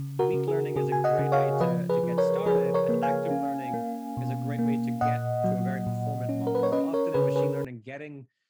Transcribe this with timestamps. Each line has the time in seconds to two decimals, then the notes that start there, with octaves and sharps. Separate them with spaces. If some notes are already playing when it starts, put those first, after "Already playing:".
Already playing: C#3
0.19 F#4 A#4
0.34 C#3
0.48 G#4
0.76 C#3 G#4
0.92 G#5
1.04 D#5 F#5
1.19 C#3
1.32 C#5 F5
1.60 F3 B4 D#5
1.89 G#4 B4
2.03 F3
2.18 A#4 C#5
2.46 F3 G#4 B4
2.74 A#4 C#5
2.89 A#3
3.02 F5 G#5
3.31 C#4
3.74 A#3
4.17 B2
4.59 A#3
5.01 A#2 D#5 F#5
5.44 F#3
5.87 A#2
6.29 C#4
6.47 A#4
6.55 B4
6.63 C#5
6.72 C#4 B4 D#5
6.93 A#4 C#5
7.14 C#3 G#4 B4
7.36 G#4 B4